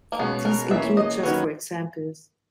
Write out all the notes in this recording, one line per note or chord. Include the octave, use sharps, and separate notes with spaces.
A#3
B2 G#3 B3 C#4 G#4
A#4
E3 A#3 C#4 E5
D#5
D#3 F#3 C#4 F#4 B4 C#5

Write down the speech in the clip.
These include, just for examples,